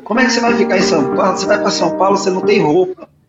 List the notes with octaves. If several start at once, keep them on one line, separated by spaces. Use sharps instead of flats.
A#3
G3
G3
G3
D#4
D#4
G3
G3